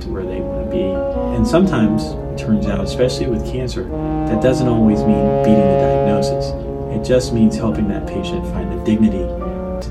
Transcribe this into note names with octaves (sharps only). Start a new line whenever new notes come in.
C#4
C#4
B3
D#3
C#3
D#3
D#3
C#3
C#3
C#3
D#3
F3
F3
F3
F#3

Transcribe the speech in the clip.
to where they want to be. And sometimes it turns out, especially with cancer, that doesn't always mean beating the diagnosis. It just means helping that patient find the dignity to